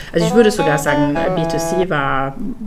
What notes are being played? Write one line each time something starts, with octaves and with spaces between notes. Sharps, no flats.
A3
B3
C#4
D4
E3
F#3
E3